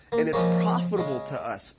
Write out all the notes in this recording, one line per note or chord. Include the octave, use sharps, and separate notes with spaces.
A#3
C#3 F3 G#3 A#3 C#4
C#3 G#3